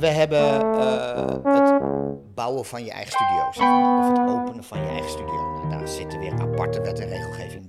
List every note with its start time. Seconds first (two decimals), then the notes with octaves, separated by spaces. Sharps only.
0.39 A3
1.15 C2
1.45 C#4
1.80 C#2
3.12 C5 G5 C6
3.59 B3 G5 B5 C#6
4.74 D#2
4.89 B3
5.28 B5
5.63 D#3
5.81 G4
6.09 A5
6.31 A#2
6.53 C#5
7.15 A5